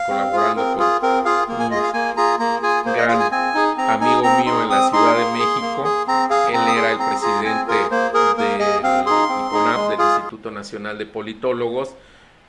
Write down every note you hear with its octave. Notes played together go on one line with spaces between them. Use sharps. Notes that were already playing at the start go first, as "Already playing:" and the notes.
Already playing: F5
C4
F4 G#4
C4 A#4
F4 G#4
C4 A#4
F4 G#4 F5
A#3
G#5
F4 G#4 D#5
F5
A#3 G#5
F4 G#4 A#5
A#3 A#5
F4 G#4 G#5
A#3 C5
D#5
F4 G#4 F5
G#5
C4 G#5
D#4 G#4
C4 A#5
D#4 G#4 G#5
C4 A#5
D#4 G#4 C6
C4 D#6
D#4 G#4 C6
A#3
G#4
A#3
G#4
C4 A#5
G#4 F5
C4 A#5
D#6
G#4 C6
C4 A#5
F4 G#4 A#5
C4 G#5
F4 G#4 A#4
A#3 C5
G#4 A#4
A#3 A#4
G#4 D#5
C4 F5
D#4 G#4 C6
C4
D#4 G#4
G#3
F4 G#4